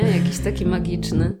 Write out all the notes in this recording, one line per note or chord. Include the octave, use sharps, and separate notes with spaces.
C#3 F3
C2
A1 A3
C#2 F#2 B2 D#3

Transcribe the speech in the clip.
Jakiś taki magiczny.